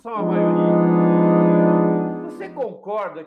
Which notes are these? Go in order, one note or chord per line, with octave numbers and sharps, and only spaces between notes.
F3 G#3 B3 D4 D#4